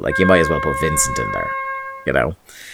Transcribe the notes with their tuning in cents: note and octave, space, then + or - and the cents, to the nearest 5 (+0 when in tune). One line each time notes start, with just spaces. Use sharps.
C5 +45